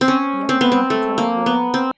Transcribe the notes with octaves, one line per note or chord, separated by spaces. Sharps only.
C4
C#4
C4
B3
C4
A3
A#3
B3
C4